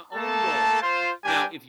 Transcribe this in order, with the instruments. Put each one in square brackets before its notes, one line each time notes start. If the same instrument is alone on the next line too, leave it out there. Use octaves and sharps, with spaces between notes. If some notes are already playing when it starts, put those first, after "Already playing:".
[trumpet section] A3 A#3 A4 A5
F4 C5
G3 D4 G4 A#4 G5 G#5